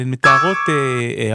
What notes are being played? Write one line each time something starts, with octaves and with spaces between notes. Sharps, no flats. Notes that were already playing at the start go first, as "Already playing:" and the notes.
C#6 D6 E6 G#6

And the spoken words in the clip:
הן מתארות אה, אה,